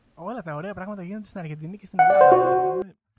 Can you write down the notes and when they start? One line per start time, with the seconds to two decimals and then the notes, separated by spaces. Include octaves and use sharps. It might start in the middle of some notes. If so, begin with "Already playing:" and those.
1.99 F#5
2.10 D5
2.21 C5
2.32 F#4